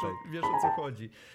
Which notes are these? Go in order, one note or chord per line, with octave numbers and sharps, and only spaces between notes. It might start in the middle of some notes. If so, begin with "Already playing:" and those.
Already playing: A#5 C6
A5 B5
G#5 A#5
G5 A5